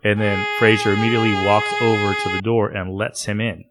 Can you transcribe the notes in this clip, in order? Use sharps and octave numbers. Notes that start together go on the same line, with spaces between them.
G#4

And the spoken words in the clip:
And then Frasier immediately walks over to the door and lets him in.